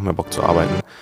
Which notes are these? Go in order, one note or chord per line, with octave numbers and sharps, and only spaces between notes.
F#2 D3 G3 D5